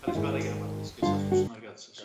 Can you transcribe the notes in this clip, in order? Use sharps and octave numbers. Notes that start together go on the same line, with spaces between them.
F4
G#2 D#3 E4
G2 D3 F4
F#4